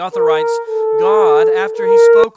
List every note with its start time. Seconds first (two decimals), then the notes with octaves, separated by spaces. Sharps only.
0.13 A#4
0.67 A4
1.75 A#4